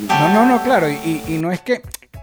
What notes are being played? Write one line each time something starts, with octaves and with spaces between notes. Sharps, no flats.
F#3 G3 A3 G4 A4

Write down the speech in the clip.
No, no, no, claro. Y, y- y no es que.